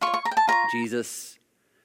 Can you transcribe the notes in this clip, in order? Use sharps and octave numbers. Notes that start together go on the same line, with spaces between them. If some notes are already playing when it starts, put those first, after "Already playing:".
F4 C#6
C#5
C#6
A#5
G5
A5
F4 C#5 A#5